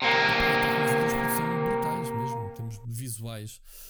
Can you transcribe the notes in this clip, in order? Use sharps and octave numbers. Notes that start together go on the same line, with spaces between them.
C3 A#3